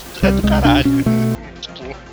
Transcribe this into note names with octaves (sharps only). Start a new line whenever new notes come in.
C2 G3
C2 G#3
B2 D4
B2 C#4
B2 A3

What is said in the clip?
é, é do caralho. tipo,